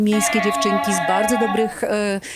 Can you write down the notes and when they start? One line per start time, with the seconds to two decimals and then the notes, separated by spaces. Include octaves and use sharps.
0.13 C#4 E5
0.20 F5
0.26 D4 E5
0.35 F5
0.39 C#4 E5
0.50 F5
0.58 E5
0.66 F5
0.73 E5
0.80 F5
0.88 E5
0.95 F5
1.02 E5
1.36 G5
1.51 F#5